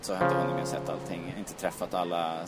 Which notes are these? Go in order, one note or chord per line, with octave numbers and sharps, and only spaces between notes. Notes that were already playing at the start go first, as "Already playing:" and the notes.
C#3 F3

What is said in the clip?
så har jag inte hunnit med att sett allting. Inte träffat alla